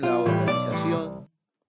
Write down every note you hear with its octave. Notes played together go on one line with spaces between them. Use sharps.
B1 F4
A2 E3 G3
B1 D5
A2 E3 G3
C2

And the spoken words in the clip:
la organización,